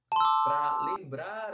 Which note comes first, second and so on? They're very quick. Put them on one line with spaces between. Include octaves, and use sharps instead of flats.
A5 C6 E6 D6